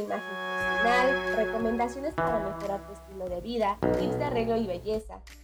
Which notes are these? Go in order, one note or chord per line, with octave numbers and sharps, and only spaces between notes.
F#3 G#5
E3
B1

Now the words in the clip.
imagen personal, recomendaciones para mejorar tu estilo de vida, tips de arreglo y belleza,